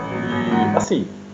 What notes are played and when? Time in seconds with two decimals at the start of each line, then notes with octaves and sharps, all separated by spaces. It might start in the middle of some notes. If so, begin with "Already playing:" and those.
Already playing: A1
0.11 F#3
0.32 A1
0.51 G#2 F#5